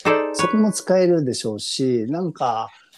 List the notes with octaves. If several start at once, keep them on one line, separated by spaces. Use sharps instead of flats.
D#4 G#4 A4 C5 D5
B4 C#5